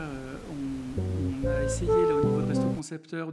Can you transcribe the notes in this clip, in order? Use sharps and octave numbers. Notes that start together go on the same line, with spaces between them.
F#2
A1 C5
A4
B2 G3 B3
C4